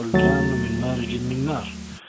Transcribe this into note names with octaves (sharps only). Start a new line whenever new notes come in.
D#2 F#3 A3 A6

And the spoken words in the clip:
الجان من مارج من نار